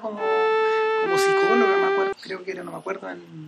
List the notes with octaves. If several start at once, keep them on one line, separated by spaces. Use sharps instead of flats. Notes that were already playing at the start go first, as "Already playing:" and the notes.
A4
G4